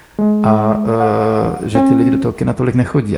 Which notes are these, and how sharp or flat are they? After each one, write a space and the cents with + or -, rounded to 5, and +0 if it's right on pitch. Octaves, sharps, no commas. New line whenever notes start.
G#3 +25
F#5 -40
C#4 -45